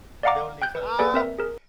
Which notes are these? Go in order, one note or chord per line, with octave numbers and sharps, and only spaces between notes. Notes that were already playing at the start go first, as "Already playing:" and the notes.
D5 D#5 F5 F#5 A#5 D6
G5 F#6 G6
B4
A#3 G#4 A4 B4 D5 G#5
C4 A#4 E5
G#4 A#4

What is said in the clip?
De OnlyFans. Ah,